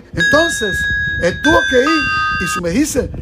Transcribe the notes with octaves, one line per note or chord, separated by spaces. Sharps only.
G#6
G6
D#6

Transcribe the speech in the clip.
Entonces, él tuvo que ir y sumergirse